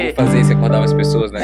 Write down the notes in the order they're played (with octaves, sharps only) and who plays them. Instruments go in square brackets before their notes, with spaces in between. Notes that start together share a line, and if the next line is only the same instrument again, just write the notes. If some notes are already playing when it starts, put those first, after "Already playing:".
[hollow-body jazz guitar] C3
[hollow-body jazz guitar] D3 [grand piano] G3
[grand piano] D4 A4 D5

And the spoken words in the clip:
Como fazer isso acordava as pessoas, né?